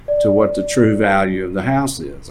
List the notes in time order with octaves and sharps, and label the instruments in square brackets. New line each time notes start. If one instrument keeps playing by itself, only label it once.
[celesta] D5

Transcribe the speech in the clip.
to what the true value of the house is.